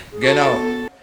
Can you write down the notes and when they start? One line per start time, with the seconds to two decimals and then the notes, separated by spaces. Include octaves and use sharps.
0.12 G#4
0.23 F#4 A4
0.48 B3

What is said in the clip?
Genau.